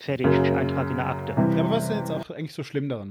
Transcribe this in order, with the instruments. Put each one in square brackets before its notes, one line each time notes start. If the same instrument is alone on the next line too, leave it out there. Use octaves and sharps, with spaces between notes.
[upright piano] F#2 C#3 F#3 A#3
C3 E3 G3